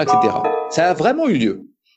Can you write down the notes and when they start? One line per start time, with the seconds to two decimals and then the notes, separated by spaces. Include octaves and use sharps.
0.06 G#4 C5 F#5 B5 D6
0.44 D#4 A4 A#4 D#5 F5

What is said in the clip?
etc. Ça a vraiment eu lieu.